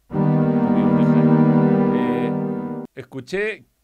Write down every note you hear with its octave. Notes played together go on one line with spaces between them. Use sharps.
D#3 G3 A#3 B3